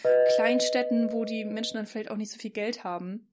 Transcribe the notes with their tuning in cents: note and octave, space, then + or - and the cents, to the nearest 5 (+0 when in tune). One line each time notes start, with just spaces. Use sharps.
B4 +5 D#5 +0